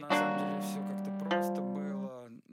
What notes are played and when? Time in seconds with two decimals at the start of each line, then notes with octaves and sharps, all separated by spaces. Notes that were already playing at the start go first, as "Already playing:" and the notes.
0.10 G3 A#3 D4 F#4 C#5
1.31 F3